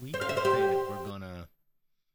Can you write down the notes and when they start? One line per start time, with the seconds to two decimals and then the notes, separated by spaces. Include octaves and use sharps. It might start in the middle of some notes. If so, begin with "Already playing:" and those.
0.14 C5
0.21 F5
0.29 E5
0.37 C5
0.45 G4